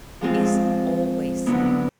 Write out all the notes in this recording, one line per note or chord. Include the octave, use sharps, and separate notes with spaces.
F3 G#3 C4 F4
D3 F#3 B3 E4